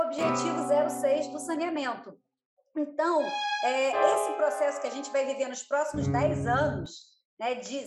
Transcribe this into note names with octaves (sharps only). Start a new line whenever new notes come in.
C3 B3 C#4
G#5
G#4 C5 D5 E5 G5
E1 G2 C#3